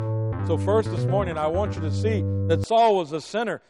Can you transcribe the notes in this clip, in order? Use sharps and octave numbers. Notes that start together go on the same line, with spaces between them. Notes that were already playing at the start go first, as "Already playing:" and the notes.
Already playing: A2
F2
G2
A2
B2
C3
E2
F2
F2
F2
G2
G2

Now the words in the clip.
So, first this morning, I want you to see that Saul was a sinner.